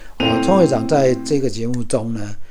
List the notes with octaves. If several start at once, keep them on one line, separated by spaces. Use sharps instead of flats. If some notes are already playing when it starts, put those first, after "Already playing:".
A2 C4 C5 D#7 F7